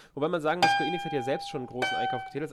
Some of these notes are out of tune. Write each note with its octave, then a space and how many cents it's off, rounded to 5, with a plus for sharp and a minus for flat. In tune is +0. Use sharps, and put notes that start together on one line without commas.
G5 +35
G5 -40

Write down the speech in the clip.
Wobei man sagen muss, Square Enix hat ja selbst schon einen großen Einkauf getätigt.